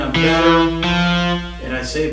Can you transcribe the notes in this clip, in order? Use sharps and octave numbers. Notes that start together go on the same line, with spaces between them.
E3
F3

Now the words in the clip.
a better, and I say